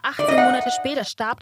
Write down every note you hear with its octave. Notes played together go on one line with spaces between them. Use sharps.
D5
D#5
F#5